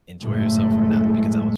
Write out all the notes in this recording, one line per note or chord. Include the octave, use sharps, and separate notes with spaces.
F#1 A2 G#3 A3